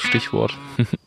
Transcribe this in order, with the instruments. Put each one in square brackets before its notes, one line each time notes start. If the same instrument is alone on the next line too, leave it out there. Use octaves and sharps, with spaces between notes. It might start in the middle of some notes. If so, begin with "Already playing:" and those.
[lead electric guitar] C#3 [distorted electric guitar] B3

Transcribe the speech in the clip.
Stichwort.